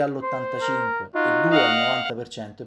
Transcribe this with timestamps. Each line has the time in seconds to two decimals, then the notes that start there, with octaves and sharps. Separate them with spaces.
0.22 C5 C6
0.61 A#4
1.15 D#4 F4 F#4
1.52 D#5 F5 F#5